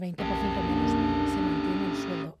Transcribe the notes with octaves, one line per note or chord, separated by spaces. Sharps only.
B1 F2 A#3 C#4 G4 A5
D4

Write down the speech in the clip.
20% menos, se mantiene el sueldo.